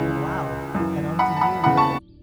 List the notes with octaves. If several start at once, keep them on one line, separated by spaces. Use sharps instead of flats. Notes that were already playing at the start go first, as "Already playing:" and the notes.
Already playing: C#2 C#3 E3
F#2 E3
F#5 B5
A5
F#5 B5
E2 C#3 E3 F#5 B5
A5 C#6